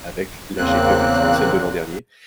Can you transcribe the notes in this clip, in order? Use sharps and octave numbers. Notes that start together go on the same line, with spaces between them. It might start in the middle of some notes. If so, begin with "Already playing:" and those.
E2 C#3 A#3 C4 F#6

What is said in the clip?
avec la GP21, celle de l'an dernier.